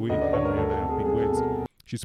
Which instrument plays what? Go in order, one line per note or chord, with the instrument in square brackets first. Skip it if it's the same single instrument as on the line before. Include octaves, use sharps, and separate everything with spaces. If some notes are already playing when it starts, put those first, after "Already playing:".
Already playing: [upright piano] C#3
D2 D#5
D5
D3 C#5
A#4
D2 A4
A4
C3
G#4
C2 G#4
A4
B2
A#4